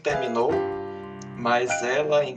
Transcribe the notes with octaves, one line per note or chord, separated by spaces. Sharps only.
G#4 B4 E5 F5 G#5
G2 F4 G4
D#5 F5 G5 F#6 D7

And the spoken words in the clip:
terminou, mas ela